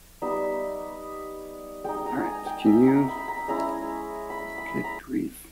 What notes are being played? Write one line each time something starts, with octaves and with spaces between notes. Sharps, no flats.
G3 B3 D#4 E5
G#3 D#4 G5
A#5
G#5
G5
E5
A#5
B5
A#5
G#3 C#4 E4 A#5
B5
B5
A#5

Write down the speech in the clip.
All right, can you? Good grief.